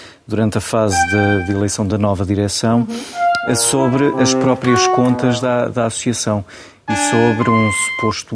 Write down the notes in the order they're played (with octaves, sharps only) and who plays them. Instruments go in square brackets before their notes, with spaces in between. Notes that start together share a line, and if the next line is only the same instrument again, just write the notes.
[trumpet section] G5
[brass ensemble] F5
A#2
E4
C3
F#4
B2
[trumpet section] D4 G#5
C6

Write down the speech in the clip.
durante a fase de, de eleição da nova direção, uhum. sobre as próprias contas da, da associação e sobre um suposto